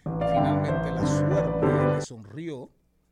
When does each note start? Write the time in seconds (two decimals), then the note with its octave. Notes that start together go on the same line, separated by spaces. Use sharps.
0.06 A1
0.21 D5 F5
0.32 F5
0.36 G2 D3 E5 G5
0.68 A1 C5 E5
0.99 G2 D3
1.31 A1 B4 D5
1.47 B4 D5
1.62 G2 D3 G3 B3 A4 C5
1.78 G4 B4